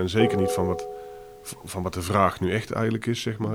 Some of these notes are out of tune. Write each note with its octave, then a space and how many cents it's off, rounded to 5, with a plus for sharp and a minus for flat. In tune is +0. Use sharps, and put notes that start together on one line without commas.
G#4 +0 B4 +0 F#5 +0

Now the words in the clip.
En zeker niet van wat, van wat de vraag nu echt eigenlijk is, zeg maar.